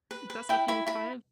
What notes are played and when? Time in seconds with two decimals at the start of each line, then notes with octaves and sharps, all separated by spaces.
0.11 B4
0.30 B4
0.49 E4 G5
0.68 E4 B5
0.87 E4 B5